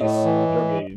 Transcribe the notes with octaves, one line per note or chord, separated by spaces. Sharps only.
A2 C#5 D#5
E3